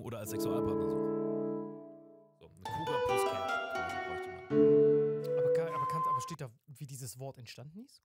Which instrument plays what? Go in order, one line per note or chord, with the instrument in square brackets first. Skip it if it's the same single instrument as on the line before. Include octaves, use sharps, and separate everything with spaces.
[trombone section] D3 G#3 E4
[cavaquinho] A5
B4
G4
E5
F5
F#4
F#4
[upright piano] D3 A3
[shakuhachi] B4
C6